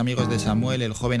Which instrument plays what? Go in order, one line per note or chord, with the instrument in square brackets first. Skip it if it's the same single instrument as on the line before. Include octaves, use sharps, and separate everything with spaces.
[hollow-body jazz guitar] G#2 D#3 G3